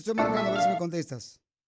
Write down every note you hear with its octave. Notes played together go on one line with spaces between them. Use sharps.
C2 A#2 A3 D4 A4
E5
F5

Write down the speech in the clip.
estoy marcando, a ver si me contestas.